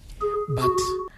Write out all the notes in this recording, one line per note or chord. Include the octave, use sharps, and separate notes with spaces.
G#4
F#4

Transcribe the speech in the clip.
but